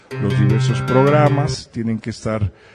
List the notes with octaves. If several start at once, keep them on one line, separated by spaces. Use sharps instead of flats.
C3
C3
C3
G3
G3
C3
C3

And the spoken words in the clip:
los diversos programas, tienen que estar,